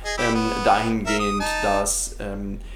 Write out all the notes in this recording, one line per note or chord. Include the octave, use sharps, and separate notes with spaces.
G#4 D#5
E4 G4
B3
A#4 E5
D#6
D#4 A5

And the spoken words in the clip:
ähm, dahingehend, dass